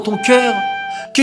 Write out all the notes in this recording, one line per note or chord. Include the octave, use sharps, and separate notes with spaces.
G5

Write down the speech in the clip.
ton cœur que